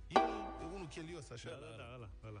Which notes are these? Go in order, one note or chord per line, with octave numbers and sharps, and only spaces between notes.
E4 G4